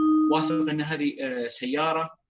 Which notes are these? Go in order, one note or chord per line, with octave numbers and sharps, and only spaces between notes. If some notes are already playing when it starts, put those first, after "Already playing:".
Already playing: D#4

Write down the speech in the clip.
واثق إن هذه آه، سيارة